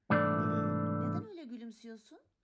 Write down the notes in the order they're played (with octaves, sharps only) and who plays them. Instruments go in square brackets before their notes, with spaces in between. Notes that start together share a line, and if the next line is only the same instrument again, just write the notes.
[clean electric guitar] C2 G#2 E3 A3 D4 D5